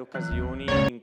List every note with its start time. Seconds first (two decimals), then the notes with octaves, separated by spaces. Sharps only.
0.14 E3 F#3 C4
0.31 D#2
0.68 G#1 C#2 A#2 C#3 G#3 A3 C#5